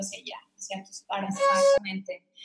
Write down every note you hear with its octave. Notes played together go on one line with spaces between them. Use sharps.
C#5